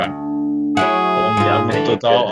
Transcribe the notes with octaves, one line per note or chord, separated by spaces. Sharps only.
D2
F#3 E4 F#4 G#4
G#2 F4
D3 E3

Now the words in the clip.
Ja. Om, Ja, om het ik, totaal eh.